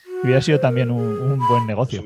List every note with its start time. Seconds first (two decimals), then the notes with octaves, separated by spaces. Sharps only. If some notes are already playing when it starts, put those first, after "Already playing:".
0.06 F#4
0.50 C5
0.68 A#4
0.96 G#4
1.39 B5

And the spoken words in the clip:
y hubiera sido también un, buen negocio.